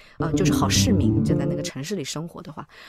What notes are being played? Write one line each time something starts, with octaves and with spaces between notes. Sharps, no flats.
D3
D3
C3
G2
G2
G2
A2
D3
F3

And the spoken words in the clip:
啊，就是好市民，就在那个城市里生活的话，